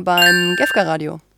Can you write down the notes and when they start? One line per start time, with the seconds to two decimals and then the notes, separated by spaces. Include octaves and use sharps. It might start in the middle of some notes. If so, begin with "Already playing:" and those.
0.18 F7
0.22 G6
0.26 A6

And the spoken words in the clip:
beim Gefka Radio.